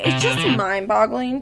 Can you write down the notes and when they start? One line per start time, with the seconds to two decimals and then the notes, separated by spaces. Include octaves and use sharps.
0.05 C3
0.21 C3
0.37 E3
0.45 C3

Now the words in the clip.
it's just mind boggling